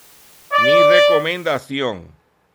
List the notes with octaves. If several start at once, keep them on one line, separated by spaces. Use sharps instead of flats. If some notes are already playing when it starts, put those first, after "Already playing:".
D5